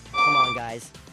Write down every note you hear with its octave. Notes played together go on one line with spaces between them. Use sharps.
D6